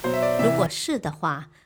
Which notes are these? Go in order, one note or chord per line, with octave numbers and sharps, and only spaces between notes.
B2 F#3 C5
E5
D5
C3 E3 E5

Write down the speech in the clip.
如果是的话，